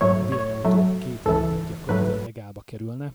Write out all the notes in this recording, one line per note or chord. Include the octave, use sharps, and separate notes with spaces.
G#2 F#3 A3 C#5
C#5
A2 F#3 A3
C#2 C#3 E3 A4
G#2 F#3 A3 B4